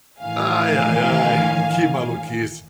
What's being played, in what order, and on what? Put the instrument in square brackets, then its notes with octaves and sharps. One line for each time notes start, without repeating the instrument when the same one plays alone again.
[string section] A2 D#3 E3 F5 G#5